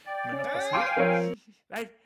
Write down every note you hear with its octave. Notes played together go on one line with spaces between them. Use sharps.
D5 G5
C#4
F5 G5 G#5 C6 D6
F3 C4 A#4 C#5